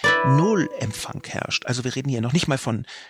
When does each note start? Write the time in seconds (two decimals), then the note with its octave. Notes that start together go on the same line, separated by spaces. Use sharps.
0.04 E4 B4 D5